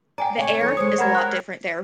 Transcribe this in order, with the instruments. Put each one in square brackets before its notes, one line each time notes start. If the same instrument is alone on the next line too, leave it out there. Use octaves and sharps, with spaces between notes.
[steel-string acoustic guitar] D5 [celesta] G5 G#5 A#5
[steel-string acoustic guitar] C3 A3 [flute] C#5 [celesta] G#5
[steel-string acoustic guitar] F#2 E3 [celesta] A4
[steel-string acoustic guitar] G#3 C5 [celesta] D#6
[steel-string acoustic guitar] G4 [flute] A#4 [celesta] F#5 B5 G#6
[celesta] G5 F#6